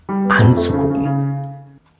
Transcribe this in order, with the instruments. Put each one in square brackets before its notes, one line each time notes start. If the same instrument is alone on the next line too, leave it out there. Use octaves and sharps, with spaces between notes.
[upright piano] G3
B3
F2
A3
C#3
C#3
C#3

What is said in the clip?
anzugucken.